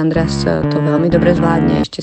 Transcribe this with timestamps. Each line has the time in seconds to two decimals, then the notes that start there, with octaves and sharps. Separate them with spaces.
0.16 C#2
0.63 D3
1.12 D2
1.36 D2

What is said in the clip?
Andreas to veľmi dobre zvládne. Ešte